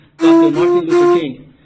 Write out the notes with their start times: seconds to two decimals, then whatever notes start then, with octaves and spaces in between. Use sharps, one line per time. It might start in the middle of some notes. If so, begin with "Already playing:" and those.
0.21 E4
0.55 F4
0.89 F4